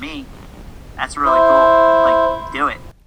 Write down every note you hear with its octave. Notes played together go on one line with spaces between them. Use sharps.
E4 C5